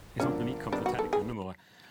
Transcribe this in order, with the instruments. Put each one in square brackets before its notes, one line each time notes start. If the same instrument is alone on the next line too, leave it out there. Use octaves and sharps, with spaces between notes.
[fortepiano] G2 D3 F3 A#3 D4 [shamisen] C#4
[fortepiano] D#3 G3 B3 D#4 [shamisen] D4
[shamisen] F#4
A4
G#4